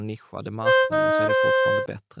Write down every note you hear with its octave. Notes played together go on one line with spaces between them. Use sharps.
C5
D#4
C5